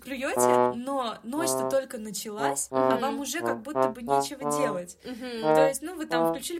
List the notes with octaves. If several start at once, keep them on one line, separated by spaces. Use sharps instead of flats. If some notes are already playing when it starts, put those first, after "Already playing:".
B2
C3
C#3
C3
A#2
C3
C#3
D3
D#3
E3